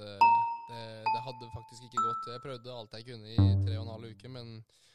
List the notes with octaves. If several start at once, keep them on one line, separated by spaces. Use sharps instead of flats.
A#5
A5
E6
G2